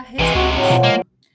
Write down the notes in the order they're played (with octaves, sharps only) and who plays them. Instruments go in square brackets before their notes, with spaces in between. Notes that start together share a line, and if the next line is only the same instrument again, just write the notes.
[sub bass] A1 [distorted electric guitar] C3 G#3 [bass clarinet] E3
[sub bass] C#2 [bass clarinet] F#4
[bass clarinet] A2 [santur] F#3
[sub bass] B2 [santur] F3
[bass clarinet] G#3 [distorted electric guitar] A#3